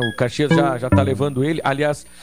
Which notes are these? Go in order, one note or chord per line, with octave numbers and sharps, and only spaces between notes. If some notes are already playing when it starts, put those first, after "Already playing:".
G#6
E3
G2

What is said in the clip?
O Caxias já já está levando ele. Aliás,